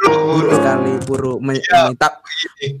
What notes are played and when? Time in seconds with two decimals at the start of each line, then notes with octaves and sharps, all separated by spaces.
0.06 G#1 A#4
0.50 G#2 F3 C#4